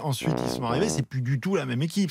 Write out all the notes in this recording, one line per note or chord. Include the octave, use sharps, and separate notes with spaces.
B1
D#2